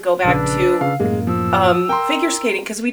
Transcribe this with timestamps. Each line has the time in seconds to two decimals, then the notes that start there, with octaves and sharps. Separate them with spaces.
0.25 A#1 C#3 D4 B4 E6
0.81 C#3 F5
1.00 F#2 A2 G#3 A#3
1.27 F3 E6
1.89 A#4 G5 A#5 C6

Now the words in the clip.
go back to um, figure skating because we